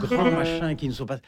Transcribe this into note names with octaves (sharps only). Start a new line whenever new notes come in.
B3
F#3
B3
E3